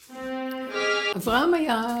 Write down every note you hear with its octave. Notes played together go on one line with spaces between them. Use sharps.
C4
G#4 D#5 G#5 D6 F6 B6